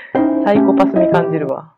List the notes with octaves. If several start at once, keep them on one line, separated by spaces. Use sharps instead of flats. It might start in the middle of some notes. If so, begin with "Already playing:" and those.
C#4 D#4 E4 C5 G5
A3 C#4 G4
E4 D#5 E5
E3 G4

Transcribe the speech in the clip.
サイコパス味感じるわ。